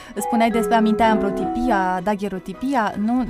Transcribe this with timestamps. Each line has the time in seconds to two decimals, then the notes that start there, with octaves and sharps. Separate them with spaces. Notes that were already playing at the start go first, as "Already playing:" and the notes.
0.19 B4 G5 G#5
0.49 F#3 G#4 E6
1.00 G3 C4 F#4 A4 E5 G5
1.39 E4 F#5